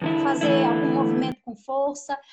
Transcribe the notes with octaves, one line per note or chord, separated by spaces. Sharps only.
E2 D3 E4
D3 E3 A3 E4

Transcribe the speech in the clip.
fazer algum movimento com força.